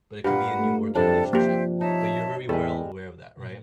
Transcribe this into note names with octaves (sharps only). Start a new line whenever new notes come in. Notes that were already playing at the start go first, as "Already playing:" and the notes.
G2 A#3 F4 G4 F#5 B5
A3
F2 C3 G3 D4 A4 D5 A5
F3 A#3 G4 C5 E5 G5
D#4 C#5 E5 A5
E2 G3 G#3 A4 E5